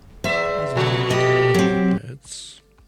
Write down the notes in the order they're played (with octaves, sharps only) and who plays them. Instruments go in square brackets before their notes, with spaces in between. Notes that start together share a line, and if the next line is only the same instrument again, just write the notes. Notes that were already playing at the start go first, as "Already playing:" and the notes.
[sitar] E2 E5 [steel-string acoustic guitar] C5
[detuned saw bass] B2 [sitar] F3 A3
[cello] G4 [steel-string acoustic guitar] D#5
[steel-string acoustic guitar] F#3 C4